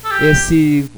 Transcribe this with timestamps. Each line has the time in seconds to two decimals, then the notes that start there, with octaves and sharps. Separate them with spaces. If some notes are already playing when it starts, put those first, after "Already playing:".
0.04 A4
0.11 G4